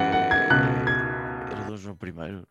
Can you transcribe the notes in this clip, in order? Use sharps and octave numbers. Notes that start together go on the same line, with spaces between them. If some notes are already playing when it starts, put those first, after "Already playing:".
Already playing: F#2 E3 F#5
F#5
G#6
C#2 B2 F#6
G#6